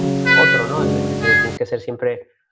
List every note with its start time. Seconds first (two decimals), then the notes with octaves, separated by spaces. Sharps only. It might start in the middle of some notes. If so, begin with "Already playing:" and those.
Already playing: C#3 F#3 C#4
0.26 B4
0.75 F#2 C#3 G#3 D4 F#4
1.23 G#4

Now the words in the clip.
otro, ¿no? Es decir, tienes que ser siempre